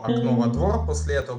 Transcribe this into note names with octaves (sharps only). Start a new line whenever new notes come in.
B2 A#3 B3
D#2